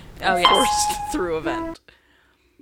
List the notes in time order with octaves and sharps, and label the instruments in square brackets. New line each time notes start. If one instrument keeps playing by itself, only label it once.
[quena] F5
[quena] G#5 [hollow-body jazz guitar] C6
[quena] E4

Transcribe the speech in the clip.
and Oh, yes. forced through a vent.